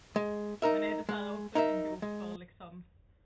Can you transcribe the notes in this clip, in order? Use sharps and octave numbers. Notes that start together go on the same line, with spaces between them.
G#3
D#4 A#4 E5
G#3
D#4 A#4 E5
G#3